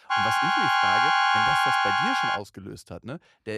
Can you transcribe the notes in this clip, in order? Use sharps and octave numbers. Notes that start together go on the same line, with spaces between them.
G5 G#5 C6 C#6 F6 F#6